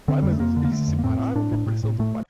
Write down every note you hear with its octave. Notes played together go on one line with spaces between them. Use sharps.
D3 C4
F2 G3
A3
F2 A#3
D3
A#3
D3 A3
F2
A#3
A2 C4
A2
A2 D4
A2
A2
A2
A2 A3